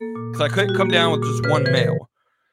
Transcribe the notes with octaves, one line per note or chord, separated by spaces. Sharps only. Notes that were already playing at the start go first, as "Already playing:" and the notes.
Already playing: A#3 A4
A#2
A#2
G3 G4
F#4
A#3
G#4
A#2 G#4
A#2
C#3 B4
C5
E3 B4
A#4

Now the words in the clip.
because I couldn't come down with just one male.